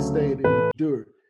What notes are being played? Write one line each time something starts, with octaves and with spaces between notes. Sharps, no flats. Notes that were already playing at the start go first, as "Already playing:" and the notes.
Already playing: D2 C#3 F#3 A3
A2 E3 A3 B4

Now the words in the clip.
stayed and endured.